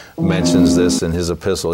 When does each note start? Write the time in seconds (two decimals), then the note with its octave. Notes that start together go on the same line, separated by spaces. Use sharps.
0.18 E3
0.40 F2
0.63 G#3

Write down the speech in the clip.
mentions this in his epistle.